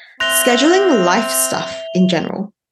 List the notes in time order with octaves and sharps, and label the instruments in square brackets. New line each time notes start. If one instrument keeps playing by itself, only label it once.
[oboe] C4 [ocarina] E5 [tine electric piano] C6 F#6 A#6 [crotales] F7 G7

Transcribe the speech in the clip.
scheduling life stuff in general,